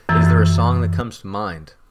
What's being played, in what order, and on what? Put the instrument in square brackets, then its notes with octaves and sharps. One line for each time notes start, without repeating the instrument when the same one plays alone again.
[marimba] F#2 E3 E6 A6